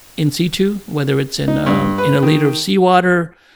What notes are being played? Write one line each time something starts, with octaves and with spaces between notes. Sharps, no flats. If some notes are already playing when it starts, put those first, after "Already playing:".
D#4
G2
B4
D#3